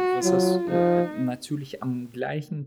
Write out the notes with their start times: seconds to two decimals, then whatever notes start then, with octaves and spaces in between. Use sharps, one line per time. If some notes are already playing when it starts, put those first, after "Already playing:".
Already playing: F#4
0.24 F#3 F4
0.69 F3 D#4